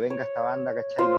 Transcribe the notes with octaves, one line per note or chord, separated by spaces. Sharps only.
C#5
F4 C5